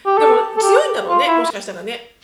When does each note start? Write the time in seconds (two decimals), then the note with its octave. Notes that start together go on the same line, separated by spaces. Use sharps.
0.06 G4
0.17 A4
0.57 A4
0.63 G4
1.09 F4
1.28 E4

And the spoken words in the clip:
でも強いんだろうねもしかしたらね。